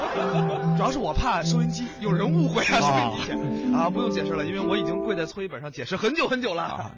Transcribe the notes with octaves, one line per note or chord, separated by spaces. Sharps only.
F#3 G4 C5 E5 G5
E3
D3
E3
G4 C5 E5 G5
E3 G4 C5 E5 G5
E3 D4 G4 C5
F#3
E3
G3 D4 G4 C5
A3 D4 G4 C5
A3
B3
F#3
G3 D4 G4 C5
A3 E4 G4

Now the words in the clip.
主要是我怕收音机有人误会啊，收音机啊，不用解释了，因为我已经跪在搓衣板上解释很久很久了。